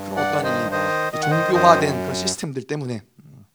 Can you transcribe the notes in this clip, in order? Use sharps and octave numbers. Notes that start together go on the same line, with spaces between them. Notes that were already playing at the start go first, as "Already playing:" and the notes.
Already playing: G2
D5 F#5
D#3
C5 D#5
D#3 C5 D#5
D#3 D#5
F#5
C5 D#5
F#2 C5 D#5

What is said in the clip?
그런 어떤 이 종교화된 그런 시스템들 때문에